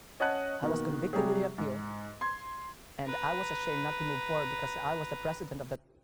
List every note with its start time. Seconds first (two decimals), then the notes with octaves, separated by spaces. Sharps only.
0.20 C#4 D#5 F#5 A5 F#6
0.62 B2 D#3 A#3
1.13 C3 F#3 G3 G4 G#4
1.58 G#2
2.21 C6 G#6
3.05 B4 A#5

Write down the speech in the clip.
I was convicted with the appeal, and I was ashamed not to move forward because I was the president of the